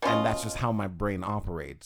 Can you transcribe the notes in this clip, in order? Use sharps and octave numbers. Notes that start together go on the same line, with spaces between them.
B2 C#4 F4 D#5